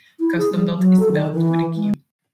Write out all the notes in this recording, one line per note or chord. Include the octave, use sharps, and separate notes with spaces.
E4
G#4
G3
F#3
A4
D#3
E3
G#3